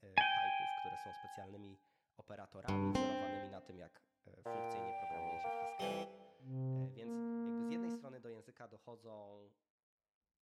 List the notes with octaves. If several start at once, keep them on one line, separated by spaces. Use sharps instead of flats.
G5 G#5
G2
C4
A#2 G5
E2
A#3
F2 E3 G3
C3
A#3